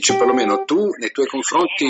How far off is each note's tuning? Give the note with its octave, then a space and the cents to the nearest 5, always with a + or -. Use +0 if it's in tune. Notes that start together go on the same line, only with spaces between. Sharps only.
G4 -15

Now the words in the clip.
Cioè, perlomeno tu nei tuoi confronti...